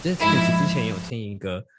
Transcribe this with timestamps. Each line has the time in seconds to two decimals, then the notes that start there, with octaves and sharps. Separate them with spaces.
0.21 G#2 F3 E4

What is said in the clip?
这其实之前也有听一个